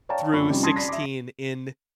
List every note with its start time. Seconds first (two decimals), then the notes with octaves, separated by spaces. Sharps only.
0.09 C#5 D5 F5 G5 A5 A#5
0.33 A#1 F#2 A#2 D5 B5 C#6
0.49 C3 F3 G3 C#4 D#4
0.63 A5 C6 D#6 G#6 A#6 C7
0.76 D5 B5 A#6 B6
0.89 E5 D6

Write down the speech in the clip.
through 16 in,